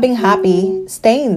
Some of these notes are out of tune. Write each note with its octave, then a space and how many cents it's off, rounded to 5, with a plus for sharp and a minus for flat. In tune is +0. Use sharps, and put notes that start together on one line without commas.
F#4 +40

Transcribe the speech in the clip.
been happy staying